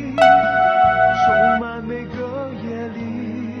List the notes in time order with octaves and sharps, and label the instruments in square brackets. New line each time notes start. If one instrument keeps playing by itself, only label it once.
[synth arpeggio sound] E5 F#5